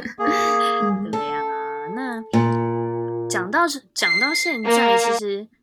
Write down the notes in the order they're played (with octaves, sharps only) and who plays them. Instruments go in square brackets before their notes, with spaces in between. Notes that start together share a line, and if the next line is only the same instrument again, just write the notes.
[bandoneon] A#3 G#4
[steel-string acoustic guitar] A4
A#2
[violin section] C7
A#3